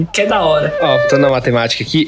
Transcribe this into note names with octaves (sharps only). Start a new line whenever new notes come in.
D5
D#5
D5
C5
D5
C5